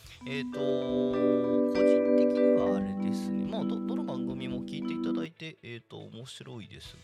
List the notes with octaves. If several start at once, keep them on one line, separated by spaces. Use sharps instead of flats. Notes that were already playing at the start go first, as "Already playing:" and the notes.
B3
D4 G4 B4 D5
B3
D4 G4 B4 D5
B3
D4 G4 B4 D5
B3
D4 G4 B4 D5
G3
B3 E4
G3
B3 E4
G3
B3 E4
G3
B3 E4